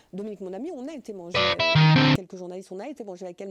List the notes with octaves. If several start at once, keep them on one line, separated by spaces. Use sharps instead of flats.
B4 D5
E4
D#3
D3 C4